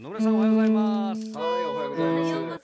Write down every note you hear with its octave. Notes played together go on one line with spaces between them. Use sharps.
A3
B4
E3